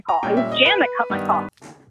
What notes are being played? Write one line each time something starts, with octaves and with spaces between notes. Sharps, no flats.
A#5
A#2 G3 C#4 G5
E5
D#5
B4
G2 D#3 G3 B3